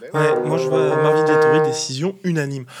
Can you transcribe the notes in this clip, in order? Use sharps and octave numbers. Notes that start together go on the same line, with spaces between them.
D#3
B2
C3
C3
D#3
D#3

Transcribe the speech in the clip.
bah ouais. Moi je vois Marvin Vettori, décision unanime.